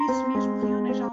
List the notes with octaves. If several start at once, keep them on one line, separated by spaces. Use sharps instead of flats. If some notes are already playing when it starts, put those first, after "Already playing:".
Already playing: A#5 C6
C4
G#3
G#3
C4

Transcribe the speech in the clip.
isso mesmo reúnem já